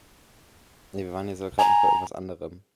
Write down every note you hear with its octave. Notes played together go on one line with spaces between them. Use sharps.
G#5 A#5